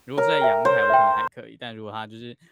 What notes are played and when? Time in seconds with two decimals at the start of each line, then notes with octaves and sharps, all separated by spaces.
0.17 A#4 C#5
0.41 E5 G5
0.65 C5 C#5
0.90 E5 G5